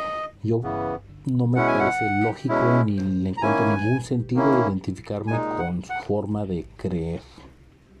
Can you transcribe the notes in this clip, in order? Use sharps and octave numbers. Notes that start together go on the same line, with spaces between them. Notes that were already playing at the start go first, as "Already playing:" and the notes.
Already playing: D#5
C#3 E3 B3
B2 G#3 C#4 E4 F#5
G#5
F#5
B2 G#3 C#4 E4
A#5
D#3 A#3 C#4 E4 G#5
D#3 A#3 C#4 E4
A#2 G#3 D#4 G#5
F#5
F#5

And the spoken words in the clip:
yo no me parece lógico ni le encuentro ningún sentido identificarme con su forma de creer.